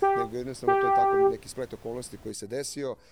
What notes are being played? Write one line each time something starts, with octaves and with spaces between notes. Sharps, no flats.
G4
G4